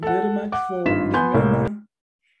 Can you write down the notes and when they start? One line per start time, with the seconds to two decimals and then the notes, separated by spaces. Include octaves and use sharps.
0.03 A4 F#5
0.52 F#5 D6
0.86 G#1 G2 F4 B6 E7
1.14 B3 G#5 C6 G6
1.34 C2 A2 A#3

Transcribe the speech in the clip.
very much for the manner